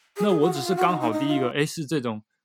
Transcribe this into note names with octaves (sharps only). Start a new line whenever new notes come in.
G#4
G#4
F#4
F4
F4
F#4
D#4
D#4
D#4
F4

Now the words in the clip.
那我只是刚好第一个，哎，是这种